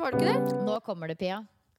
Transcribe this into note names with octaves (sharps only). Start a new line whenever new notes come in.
C#3 G3 B3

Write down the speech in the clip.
var du ikke det? Nå kommer det, Pia.